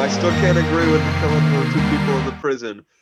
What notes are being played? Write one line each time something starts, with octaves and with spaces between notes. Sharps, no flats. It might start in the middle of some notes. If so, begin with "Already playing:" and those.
Already playing: G#2 G3 A#3
F2 D#3 A#3 A#6
F2 C3 D#3 A#3 C7
C3 D#3 A#3
D#2 D3 G3 A#3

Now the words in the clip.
I still can't agree with the killing of the two people in the prison,